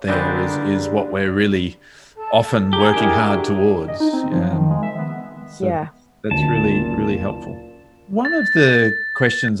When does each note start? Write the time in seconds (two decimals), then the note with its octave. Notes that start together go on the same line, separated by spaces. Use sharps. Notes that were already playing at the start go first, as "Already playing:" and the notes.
0.08 D3 G3 G#3 A#3 G4 B4
2.16 A4 A5
2.73 G4 G#4 A#5
2.94 G3 D4 E4 G4 A#4
3.27 E4 F#4
3.88 D#5
4.00 D#4
4.13 C4
4.32 F3
4.52 D#3
4.71 G#3
4.83 E5
4.98 B3
6.31 F#1 D2 A#2 A5
8.25 A6